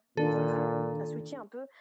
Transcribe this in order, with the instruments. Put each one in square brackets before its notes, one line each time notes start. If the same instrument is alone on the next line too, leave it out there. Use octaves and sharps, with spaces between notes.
[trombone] A#2 [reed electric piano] D#3 D4 [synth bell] A4